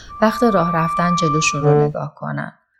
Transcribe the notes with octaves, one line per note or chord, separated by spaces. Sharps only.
D6
D3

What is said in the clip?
وقت راه رفتن جلوشون رو نگاه کنن.